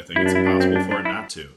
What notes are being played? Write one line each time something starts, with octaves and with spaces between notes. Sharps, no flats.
F#2 E4
D4
E4
D4
C4
D4
D4
E4